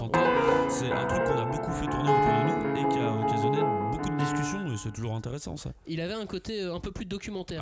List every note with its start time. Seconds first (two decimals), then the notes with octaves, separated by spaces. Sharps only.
0.14 E2 C5
0.25 B4
0.33 C#3 A#4
0.48 E2 B4
0.72 E2
0.91 C2 B4
1.10 A#2 C5
1.20 A#4
1.29 A#2 A4
1.49 C2
1.68 D3
1.87 D2
2.06 D3 G#4
2.26 A3
2.45 E3
2.64 C#3
2.83 E3 G#4
3.03 A3 G#4
3.22 C#3 G#4
3.42 G#3 G#4
3.56 A4
3.60 E3 G#4
3.80 E3
3.99 D3
4.19 D3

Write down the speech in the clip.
30 ans. ouais. C'est un truc qu'on a beaucoup fait tourner autour de nous et qui a occasionné beaucoup de discussions et c'est toujours intéressant ça. Il avait un côté euh, un peu plus documentaire.